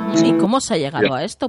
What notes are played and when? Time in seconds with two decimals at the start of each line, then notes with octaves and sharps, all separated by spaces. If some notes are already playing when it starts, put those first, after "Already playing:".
Already playing: A3 B3 E4
0.14 E3